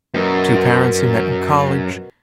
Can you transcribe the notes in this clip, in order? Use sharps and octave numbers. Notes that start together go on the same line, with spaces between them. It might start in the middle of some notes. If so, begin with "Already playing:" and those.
F#2 B2 A#4